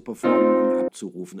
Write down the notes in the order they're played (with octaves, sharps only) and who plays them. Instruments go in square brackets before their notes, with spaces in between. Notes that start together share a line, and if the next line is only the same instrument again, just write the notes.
[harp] C4 D#4 F4